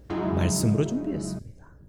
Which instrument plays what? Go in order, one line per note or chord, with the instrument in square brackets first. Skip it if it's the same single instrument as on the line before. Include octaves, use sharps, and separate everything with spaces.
[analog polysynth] F2 C#3 F#3 G#3 D#4 E4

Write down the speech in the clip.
말씀으로 준비했습니다.